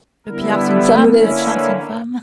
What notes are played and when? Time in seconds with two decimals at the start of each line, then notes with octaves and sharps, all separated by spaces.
0.27 D3 G3 B3 E4 A#4
0.67 G4
1.07 D3 A#3 C#4 E4 A#4
1.47 B4